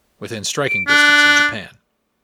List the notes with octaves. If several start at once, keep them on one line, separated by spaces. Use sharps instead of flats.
D7
D4 F#6